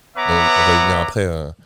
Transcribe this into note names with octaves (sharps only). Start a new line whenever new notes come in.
B3 B4 C#5 E5 A#5 D6